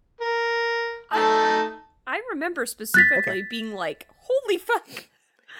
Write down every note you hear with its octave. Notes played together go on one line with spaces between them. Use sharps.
A#4
A3 D#4 A5
F#6 A6 B6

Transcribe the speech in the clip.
I'm I remember specifically Okay. being like, "Holy fuck."